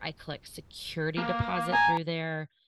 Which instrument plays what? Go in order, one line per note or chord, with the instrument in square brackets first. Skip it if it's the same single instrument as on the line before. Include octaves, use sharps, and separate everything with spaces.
[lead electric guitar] A#3
[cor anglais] G#5 [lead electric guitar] A#5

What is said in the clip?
I collect security deposit through there.